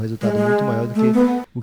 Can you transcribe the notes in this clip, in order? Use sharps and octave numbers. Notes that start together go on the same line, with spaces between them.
G#3
G#3
A3
B3